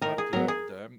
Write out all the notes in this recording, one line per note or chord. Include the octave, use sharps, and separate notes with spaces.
D#3 A#4
G#4
F#3 B3 A#4
G#4